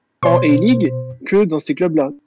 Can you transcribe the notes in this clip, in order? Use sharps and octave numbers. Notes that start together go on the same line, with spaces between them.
B2 C5 C#5 C6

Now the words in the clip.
en A-League, que dans ces clubs-là.